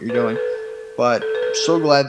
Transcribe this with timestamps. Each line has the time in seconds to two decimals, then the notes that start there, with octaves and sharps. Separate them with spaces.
0.10 B4
0.15 A4
0.36 B4
1.22 A4
1.35 B4
1.42 A4
1.64 G#4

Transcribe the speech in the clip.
you're doing. But so glad